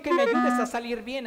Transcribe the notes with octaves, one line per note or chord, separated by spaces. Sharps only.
F4
C#5
A#4
B3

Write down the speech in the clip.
que me ayudes a salir bien